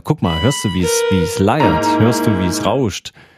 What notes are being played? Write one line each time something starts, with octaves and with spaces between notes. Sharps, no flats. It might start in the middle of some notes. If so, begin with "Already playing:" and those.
B5
A#4 B4
G#2 A#3 E4 A#5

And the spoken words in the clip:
Guck mal, hörst du, wie es, wie es leiert? Hörst du, wie es rauscht?